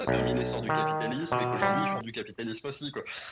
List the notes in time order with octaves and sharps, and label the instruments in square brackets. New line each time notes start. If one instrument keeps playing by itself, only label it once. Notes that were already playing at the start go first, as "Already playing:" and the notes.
[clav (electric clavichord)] B1
D#3
B2
G3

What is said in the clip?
a permis l'essor du capitalisme et qu'aujourd'hui ils font du capitalisme aussi quoi.